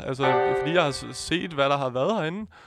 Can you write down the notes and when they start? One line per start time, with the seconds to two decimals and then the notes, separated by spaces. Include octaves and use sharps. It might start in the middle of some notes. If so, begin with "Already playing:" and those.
0.23 G4 C5 D5 F#5 A5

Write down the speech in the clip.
Altså, fordi jeg har set, hvad der har været herinde,